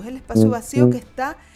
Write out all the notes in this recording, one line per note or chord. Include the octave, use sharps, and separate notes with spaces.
A2
B2